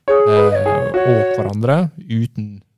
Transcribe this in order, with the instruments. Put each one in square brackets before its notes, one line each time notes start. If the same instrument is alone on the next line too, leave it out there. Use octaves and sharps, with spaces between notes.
[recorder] G#4 [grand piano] C#5
[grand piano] B4
[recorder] D#5
C#5
[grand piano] G#4
[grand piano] F#4 [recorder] C#5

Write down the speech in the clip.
eh, og hverandre, uten